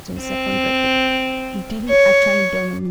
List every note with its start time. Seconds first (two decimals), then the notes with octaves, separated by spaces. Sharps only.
0.21 C4
1.89 C#5